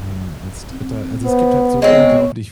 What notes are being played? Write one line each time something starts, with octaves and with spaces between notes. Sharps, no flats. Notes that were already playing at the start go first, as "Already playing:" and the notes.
C4
B3 C5
G#3 B3 C4 C#5